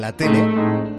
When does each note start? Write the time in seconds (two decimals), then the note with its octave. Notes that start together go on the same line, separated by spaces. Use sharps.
0.22 A2 G#3 A3 D#4
0.56 A2 G#3 D#4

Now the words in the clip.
la tele